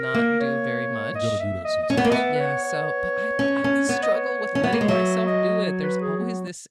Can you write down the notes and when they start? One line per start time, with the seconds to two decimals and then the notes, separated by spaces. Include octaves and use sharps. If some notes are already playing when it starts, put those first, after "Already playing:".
Already playing: A#4
0.14 A#3
0.40 C#5
1.15 D#5
1.39 E5
1.64 D#5
1.83 D#5
1.90 C#4 C#5
1.97 B3
2.05 A#3
2.09 D#5
2.12 B3 E5
2.35 B4
2.40 C#5
2.64 C#5
3.39 C#4
3.64 C#4
3.89 B3
4.03 D#5
4.14 C#5
4.55 C#4
4.64 B3
4.73 A#3
4.81 G#3
4.88 F#3 E5
5.27 D#5
5.63 C#5
5.83 B4
6.01 G#4
6.19 B3